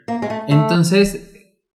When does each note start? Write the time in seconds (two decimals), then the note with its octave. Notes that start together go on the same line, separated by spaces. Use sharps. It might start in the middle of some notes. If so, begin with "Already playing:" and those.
0.08 A#3
0.22 G#3
0.30 A3
0.51 A3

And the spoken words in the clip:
Entonces,